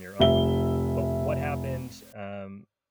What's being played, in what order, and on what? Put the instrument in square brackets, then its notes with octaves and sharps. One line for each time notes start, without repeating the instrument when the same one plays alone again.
[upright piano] F1 E5 G7